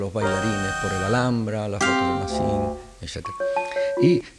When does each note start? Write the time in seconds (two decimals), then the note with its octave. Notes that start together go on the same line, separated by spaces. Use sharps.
0.21 F#1 D#2 F#4 A#4 C#5 D#5 G5
1.81 C4 G4 F5
2.22 D2
3.25 C#6
3.40 C#5
3.56 A5
3.76 C#5
3.97 F4